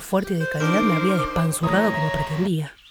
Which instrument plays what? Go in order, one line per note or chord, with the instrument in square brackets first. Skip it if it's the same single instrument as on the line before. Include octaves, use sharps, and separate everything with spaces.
[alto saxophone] G4
C5
[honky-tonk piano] D#3 D4 [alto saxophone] A#4 [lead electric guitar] C5 [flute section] D6
[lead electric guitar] E3 A3 [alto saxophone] C#5 [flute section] A#5 [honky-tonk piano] D#6
[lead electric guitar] F2 E5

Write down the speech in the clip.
fuerte y de calidad, me habría despanzurrado como pretendía.